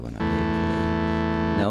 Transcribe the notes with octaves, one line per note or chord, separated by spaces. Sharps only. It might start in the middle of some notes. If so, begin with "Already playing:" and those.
E2 A3